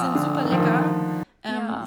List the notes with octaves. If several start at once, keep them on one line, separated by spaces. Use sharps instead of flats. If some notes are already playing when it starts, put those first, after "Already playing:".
Already playing: F3
D3
D#3
F3
D#3